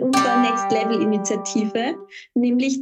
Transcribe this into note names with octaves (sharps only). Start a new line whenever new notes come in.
G3 G4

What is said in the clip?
unserer Next Level Initiative. Nämlich